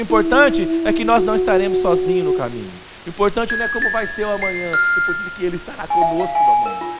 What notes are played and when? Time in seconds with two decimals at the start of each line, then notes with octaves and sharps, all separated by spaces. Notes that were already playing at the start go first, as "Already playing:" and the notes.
0.10 E4
1.18 F#4
3.50 G#6
3.82 A6
4.42 C7
4.73 F6
5.90 G#5
6.02 E5
6.20 F5
6.35 G#5
6.48 G#5
6.66 A#4
6.81 F4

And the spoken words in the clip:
O importante é que nós não estaremos sozinhos no caminho. O importante não é como vai ser o amanhã, o importante é que Ele estará conosco no amanhã.